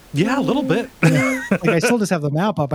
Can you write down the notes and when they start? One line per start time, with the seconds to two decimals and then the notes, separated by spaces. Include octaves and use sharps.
0.21 C4
1.07 C4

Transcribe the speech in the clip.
Yeah, a little bit. like I still just have the map up.